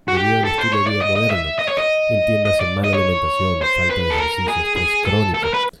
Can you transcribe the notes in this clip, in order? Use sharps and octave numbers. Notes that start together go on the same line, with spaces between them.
F#4
G4
A4
C5
C#5
D5
D#5
D#5
E5
D#5
C#5
D#5
D#5
D5
D#5
C#5
C5
B4
A4
A#4
G#4
G#4
A4
A4
A#4
B4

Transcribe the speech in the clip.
Debido al estilo de vida moderno, entiéndase mala alimentación, falta de ejercicio, estrés crónico,